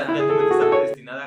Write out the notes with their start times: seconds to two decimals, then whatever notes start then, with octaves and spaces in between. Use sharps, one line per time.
0.08 E4
0.19 G#4
0.30 A4
0.40 G#4
0.50 F#4
0.62 A4
0.72 C#5